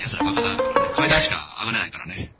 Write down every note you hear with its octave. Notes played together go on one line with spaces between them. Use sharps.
D4
A#3
C5
C#5
D#4
D#5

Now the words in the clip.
奴らバカだからね。階段しか上がれないからね。